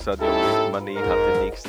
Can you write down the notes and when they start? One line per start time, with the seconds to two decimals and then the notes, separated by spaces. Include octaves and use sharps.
0.21 A3 C#4 D#4 E4 G4 A4
0.95 G#2 A#4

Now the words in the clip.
Sadio Mané hat den nächsten